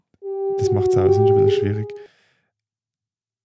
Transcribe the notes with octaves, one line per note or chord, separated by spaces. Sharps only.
G4
F#4
G4
G#4